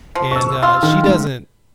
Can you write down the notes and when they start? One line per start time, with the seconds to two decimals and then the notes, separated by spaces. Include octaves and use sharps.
0.15 F3
0.31 C#6 E6
0.63 F4 E6
0.83 D#3
1.04 G#2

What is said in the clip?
and yeah. uh, she doesn't,